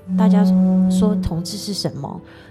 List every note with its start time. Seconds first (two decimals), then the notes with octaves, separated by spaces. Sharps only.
0.07 F#3